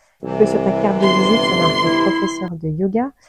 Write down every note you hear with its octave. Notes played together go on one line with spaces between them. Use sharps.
C2 C3 E3
G1 C6
E4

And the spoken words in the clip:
que sur ta carte de visite c'est marqué professeur de yoga